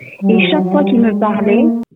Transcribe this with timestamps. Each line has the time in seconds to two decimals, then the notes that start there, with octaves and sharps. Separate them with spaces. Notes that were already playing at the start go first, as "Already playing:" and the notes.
0.21 G3
0.30 F#3
0.41 F3
0.50 F#3
0.65 F#3
0.72 G3
0.99 G#3
1.24 A3
1.38 A3
1.49 A#3